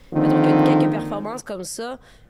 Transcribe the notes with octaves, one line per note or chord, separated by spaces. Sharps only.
D3 D#3 F3 A#3 C4